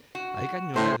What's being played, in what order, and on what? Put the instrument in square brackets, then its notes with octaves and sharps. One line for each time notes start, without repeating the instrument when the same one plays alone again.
[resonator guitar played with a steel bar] F#4
[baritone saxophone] A2 [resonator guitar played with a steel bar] E3 E4 C5